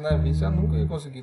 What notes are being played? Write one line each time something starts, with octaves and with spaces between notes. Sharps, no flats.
D#2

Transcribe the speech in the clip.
navios, ela nunca ia conseguir